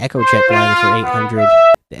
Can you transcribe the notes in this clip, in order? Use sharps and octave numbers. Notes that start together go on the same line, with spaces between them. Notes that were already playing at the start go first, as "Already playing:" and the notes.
C5
F4
B3
E5